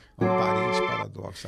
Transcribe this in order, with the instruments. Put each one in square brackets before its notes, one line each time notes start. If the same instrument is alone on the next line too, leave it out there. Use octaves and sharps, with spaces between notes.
[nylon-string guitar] F#3 [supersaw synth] A4 C6 D6